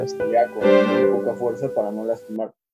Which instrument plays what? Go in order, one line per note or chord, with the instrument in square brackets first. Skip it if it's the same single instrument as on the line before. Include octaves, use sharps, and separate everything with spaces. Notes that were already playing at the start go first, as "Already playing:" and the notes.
Already playing: [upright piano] G4
B4
[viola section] G3 D4 G4 C5 [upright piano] B4
[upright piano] B4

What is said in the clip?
Es. Con muy poca fuerza para no lastimar